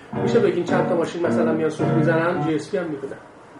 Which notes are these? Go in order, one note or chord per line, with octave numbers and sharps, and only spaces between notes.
C#2 B2 A#3 D4
D3 G3 A#3 C#4
A#2 G3 A#3 E4
C#3 E3 G3 A#3
D3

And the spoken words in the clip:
میشه بگین چند تا ماشین مثلا میان سوخت می‌زنن؟ PSP هم می‌دونن